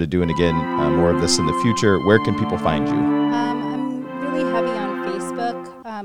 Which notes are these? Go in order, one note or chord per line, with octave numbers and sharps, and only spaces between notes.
F3 C4 B5
C6
C6
D3 A3 D4
B5
F3 C4 C5